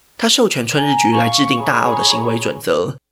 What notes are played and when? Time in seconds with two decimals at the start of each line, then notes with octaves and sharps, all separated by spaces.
0.75 G#5 A#5
1.14 F5 C#6
1.58 G#4 C#5 A#5 B5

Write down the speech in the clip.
他授权春日局来制定大奥的行为准则，